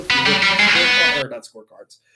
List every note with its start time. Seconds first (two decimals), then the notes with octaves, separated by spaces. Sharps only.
0.11 B3
0.26 G3
0.43 G3
0.60 G#3
0.75 B3